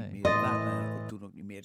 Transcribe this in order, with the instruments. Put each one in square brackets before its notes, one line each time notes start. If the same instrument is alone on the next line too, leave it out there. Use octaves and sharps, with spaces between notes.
[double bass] A2 E3 [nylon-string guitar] D#5 [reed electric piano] C6 D#6 A6